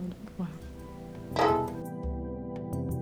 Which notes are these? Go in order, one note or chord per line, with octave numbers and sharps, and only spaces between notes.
G#3 E4 A4